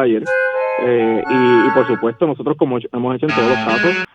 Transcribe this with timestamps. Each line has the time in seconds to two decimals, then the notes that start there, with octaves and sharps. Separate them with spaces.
0.25 C5 G#5 F#6 G6
0.52 A4 C5 D#5 G#5
0.97 A4 F#5 G5
1.24 C#4 A4 C#6 F#6
3.29 A2
3.69 G#3
3.84 F#3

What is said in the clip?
ayer. Eh, y, por supuesto, nosotros, como hemos hecho en todos los casos,